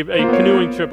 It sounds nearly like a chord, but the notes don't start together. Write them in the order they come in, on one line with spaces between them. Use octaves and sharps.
C5 A#3 F4 B3 C#5